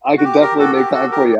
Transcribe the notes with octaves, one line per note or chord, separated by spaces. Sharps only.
F#4
G4
G4 A#4
F#4 A4
G4
F#4 A4
G4 A#4